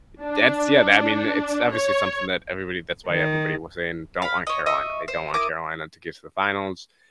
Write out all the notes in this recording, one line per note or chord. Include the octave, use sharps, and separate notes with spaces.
D4
C#5
D#3
F5 B5
C#5 D#5
D#5 E5 C#6
C5
E4 A#4 D6 D#6